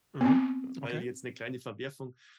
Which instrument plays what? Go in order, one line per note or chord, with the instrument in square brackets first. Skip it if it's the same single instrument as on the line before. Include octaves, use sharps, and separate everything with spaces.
[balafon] B3 C4